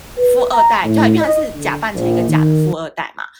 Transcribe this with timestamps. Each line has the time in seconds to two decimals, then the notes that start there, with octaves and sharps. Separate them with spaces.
0.17 B4
0.52 A#5
0.83 A2
1.20 D#5
1.53 D3
1.94 A#1
2.28 D#3